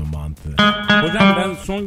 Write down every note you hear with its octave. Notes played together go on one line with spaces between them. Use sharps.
G#3
G#3
G3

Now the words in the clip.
mantığı. Hocam ben son